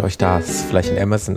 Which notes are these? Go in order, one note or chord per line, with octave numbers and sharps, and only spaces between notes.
B3 G#4 A4
D3 D#3 G3 C4 F#4 G4
B3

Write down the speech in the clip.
euch das vielleicht in Amazon